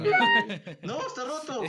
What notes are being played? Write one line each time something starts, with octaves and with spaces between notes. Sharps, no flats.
G#4
F#5
A#5